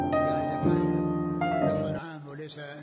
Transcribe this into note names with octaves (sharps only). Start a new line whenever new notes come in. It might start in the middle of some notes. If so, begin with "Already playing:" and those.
Already playing: F1 F2 D3 G5
D#5
D#2 D3 F3
F5
E5
G1 G2 D#3 D#5